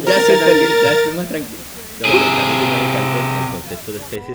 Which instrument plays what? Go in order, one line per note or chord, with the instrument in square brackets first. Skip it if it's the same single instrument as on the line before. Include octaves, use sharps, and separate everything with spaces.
[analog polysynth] A#4 A6
[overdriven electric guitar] C3 G#4